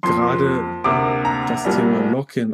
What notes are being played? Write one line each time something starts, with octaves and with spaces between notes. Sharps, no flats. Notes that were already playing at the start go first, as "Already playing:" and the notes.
F2 F3 A#3 C6
D2 C3 A#3 D6
A#5
C2 A#2 G3 A#3